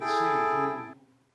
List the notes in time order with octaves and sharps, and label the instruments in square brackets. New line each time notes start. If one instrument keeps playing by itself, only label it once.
[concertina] E4 G#4 A4 G5